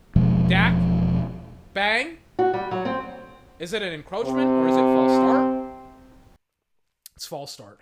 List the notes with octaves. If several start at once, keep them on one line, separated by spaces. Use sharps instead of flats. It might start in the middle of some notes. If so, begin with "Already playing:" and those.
E1 B2 F3 G#3
F#4
G3
F#3
C4
C3 C4